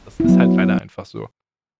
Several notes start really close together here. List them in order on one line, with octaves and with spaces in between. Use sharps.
E4 B3 F#3